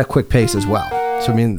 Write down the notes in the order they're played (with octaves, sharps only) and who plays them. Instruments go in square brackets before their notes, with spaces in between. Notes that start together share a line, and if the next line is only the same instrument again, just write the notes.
[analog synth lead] F4
D4
G5
[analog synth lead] A#3 [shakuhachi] F#5
[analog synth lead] A#3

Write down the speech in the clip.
a quick pace as well. So I mean,